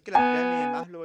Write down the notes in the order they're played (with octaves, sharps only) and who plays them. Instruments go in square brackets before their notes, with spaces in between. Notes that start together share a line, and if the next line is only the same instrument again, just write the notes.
[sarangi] B3 [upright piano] G#5